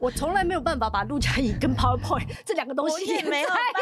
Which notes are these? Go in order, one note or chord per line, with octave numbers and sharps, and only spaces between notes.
C2
A3
G1
D2
B2
B2
C#4
A2
A2
G2
C#3